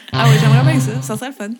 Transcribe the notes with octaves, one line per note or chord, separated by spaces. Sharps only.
C3
C#3
D#3
C#3
C3
C3